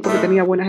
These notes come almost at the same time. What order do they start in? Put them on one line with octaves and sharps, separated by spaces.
A2 A3 D#3 G#3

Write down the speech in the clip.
porque tenía buenas